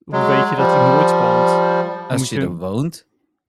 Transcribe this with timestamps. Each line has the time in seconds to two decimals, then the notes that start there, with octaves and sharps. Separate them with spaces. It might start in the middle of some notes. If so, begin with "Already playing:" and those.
0.13 F#3 G#3
0.57 F3 G3